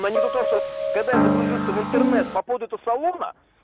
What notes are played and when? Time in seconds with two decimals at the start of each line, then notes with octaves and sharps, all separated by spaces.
0.15 C#5 D#5
1.13 D2 G2
1.93 B3 C#4